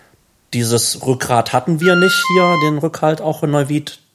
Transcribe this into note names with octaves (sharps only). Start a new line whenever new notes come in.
F6
C6